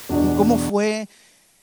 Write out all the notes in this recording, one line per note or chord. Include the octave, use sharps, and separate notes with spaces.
E2 B2 D4